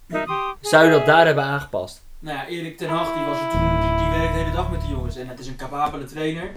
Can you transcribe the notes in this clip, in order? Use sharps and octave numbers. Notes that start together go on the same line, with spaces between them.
D#4 A#4 E5
G4 C6 D6 D#6
G#4
G#4 E5
F#6
E4
D1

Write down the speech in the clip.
zou je dat daar hebben aangepast. Nou ja, Erik ten Hag, die was er toen, die, die werkte de hele dag met de jongens. En het is een capabele trainer.